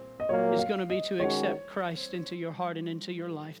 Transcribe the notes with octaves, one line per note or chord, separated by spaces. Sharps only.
D#5
A#2 F#3 A#3 C#5
F5
D#5
D#3 G#3 C#4 F#4 C#5